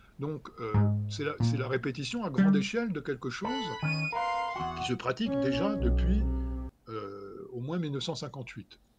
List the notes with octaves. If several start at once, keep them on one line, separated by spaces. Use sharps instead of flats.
G#2
A#2
G3
A4 B5 F#6
D#3 C#4 D#7
A#4 B4 F5 C6
E2 F#4 F#5
C#4
B1
C3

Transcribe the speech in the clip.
Donc, c'est la, la, répétition à grande échelle de quelque chose qui se pratique déjà depuis au moins 1958.